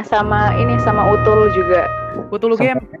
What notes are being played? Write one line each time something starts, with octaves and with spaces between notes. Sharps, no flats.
A#1 D#2 B2 D#5